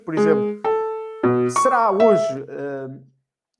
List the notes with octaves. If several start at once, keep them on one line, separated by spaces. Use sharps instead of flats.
G#3
A4
B2
C#6
E5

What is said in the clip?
Por exemplo, será hoje uh,